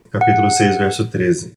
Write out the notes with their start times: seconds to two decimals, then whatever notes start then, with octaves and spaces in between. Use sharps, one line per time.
0.21 F#5